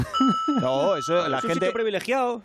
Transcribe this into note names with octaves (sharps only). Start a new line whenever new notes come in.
E6 F#7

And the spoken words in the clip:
No, eso, la es un gente... sitio privilegiado.